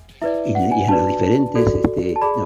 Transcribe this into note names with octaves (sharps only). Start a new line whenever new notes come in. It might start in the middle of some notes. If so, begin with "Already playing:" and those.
E4 B4 D5 E5
F#5
G#5
D4 F#4 B4 D5 A5
F#4 A4 D5
A5
G#4 D5 B5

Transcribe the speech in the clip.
y, en los diferentes, este, no,